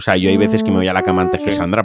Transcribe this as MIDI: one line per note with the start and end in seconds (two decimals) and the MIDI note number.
0.22 0.79 57
0.95 1.34 66
1.36 1.62 62